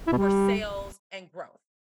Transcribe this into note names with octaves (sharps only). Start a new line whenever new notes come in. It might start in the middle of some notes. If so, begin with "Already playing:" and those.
E4
B2
G3